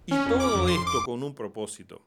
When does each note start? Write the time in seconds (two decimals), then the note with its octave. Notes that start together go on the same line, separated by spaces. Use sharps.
0.11 C#4
0.26 F2
0.40 D6
0.55 F2
0.67 C6
0.87 D6